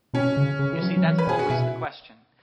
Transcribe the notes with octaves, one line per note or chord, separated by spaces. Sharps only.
B2 C#4
C#3
C#3
E3
F#3
F#3
E3
B4
B2 G#4
F#4
B2 E4